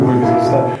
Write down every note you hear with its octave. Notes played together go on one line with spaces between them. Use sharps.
B2
A#3 E4
B2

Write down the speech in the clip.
Google, wie sonst da.